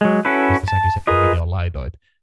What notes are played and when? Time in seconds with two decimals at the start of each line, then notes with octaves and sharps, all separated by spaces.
0.01 F#3 G#3
0.25 C#4 E4 F#4 A4 B4
0.68 A5
1.07 F4 G#4 A#4 B4 D#5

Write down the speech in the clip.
mistä säkin sen videon laitoit.